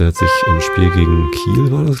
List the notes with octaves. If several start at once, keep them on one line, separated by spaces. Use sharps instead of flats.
C5
G4
F4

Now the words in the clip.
Der hat sich im Spiel gegen Kiel, war das,